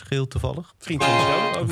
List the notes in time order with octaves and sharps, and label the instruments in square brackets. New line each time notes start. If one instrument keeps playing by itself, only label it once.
[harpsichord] C#3 F4 [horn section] D#5 G5 C6